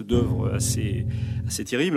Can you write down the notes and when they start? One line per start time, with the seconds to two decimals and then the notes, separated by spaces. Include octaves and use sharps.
0.13 B1 F2 A2 C3